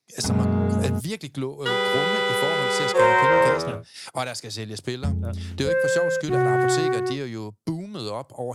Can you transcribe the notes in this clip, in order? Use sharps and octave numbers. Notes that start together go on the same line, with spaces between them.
F#2 B2 G#3 A#3
G3 G#4 B4
F#3 A#4 C5
E2
F2 G#3
D#3 E3 C5
C3 F#4